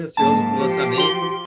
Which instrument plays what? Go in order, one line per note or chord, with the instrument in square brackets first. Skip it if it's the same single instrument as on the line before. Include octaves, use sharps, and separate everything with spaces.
[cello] G#2 A#3 [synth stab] A5
[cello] F3 G4
[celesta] F#4 C6 G7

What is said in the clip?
ansioso para o lançamento.